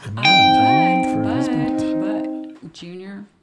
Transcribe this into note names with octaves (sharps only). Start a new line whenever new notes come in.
C4 D#4 G5